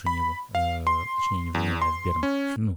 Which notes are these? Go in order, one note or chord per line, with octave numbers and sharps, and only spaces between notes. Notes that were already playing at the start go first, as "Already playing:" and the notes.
B5
F5
C6
E2
C6
C#4